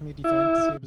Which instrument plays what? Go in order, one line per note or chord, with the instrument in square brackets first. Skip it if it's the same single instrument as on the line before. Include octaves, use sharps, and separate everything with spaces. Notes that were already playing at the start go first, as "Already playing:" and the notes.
[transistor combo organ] E4